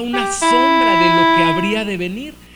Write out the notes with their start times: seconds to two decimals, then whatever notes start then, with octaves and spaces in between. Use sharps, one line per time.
0.13 G4
0.42 E4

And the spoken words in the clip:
una sombra de lo que habría de venir.